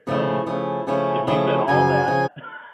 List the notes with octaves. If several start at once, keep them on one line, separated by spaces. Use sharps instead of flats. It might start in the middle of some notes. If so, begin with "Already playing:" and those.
C#3 F3 A3 C#4 E4
C#3 F3 A3 C#4 E4
C#3 F3 A3 C#4 E4
C#3 F3 A3 C#4 E4
F#2 C#3 F3 G#5
C#3 F3